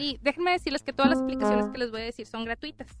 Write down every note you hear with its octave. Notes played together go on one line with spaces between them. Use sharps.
C4
G#3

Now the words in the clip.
Y déjenme decirles que todas las aplicaciones que les voy a decir son gratuitas.